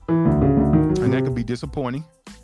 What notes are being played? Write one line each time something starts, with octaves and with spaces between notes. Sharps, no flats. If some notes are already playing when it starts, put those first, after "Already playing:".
E3
D2
C#3
D2
D#3
F#3
C3